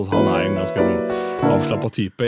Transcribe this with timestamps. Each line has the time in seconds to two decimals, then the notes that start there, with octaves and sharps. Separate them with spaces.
0.12 E3 A#3 C#4 F#4 B4
0.34 C#5
0.56 E5
0.77 F#3 A#3 E4 G4 B4 D5
1.10 F#4
1.39 F#4
1.42 D3 A#3 D4 E4 A#4 D5